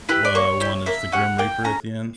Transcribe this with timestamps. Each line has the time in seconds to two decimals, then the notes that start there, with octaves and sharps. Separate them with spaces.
0.09 E4 G4 B4
0.25 D5
0.35 A#3 C#5
0.61 E4 G4
0.86 A#3 E5
1.12 C#4 G4 F#5
1.38 A#3 G5
1.64 C#4 A#5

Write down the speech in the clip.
uh, one is the Grim Reaper at the end.